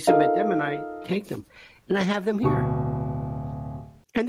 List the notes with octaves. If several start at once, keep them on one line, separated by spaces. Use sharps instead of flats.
D#4 F4 A4 A#4 D#5 F5
D1 B2 C#6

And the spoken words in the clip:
submit them and I take them. And I have them here, and